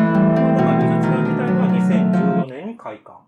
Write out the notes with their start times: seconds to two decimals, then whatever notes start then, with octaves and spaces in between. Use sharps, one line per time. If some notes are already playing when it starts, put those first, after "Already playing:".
Already playing: E3 A3
0.14 G3
0.36 C4
0.58 B2
0.81 B2
1.03 D#3
1.25 D4
1.47 F#3
1.69 D#3
1.92 A3
2.13 F3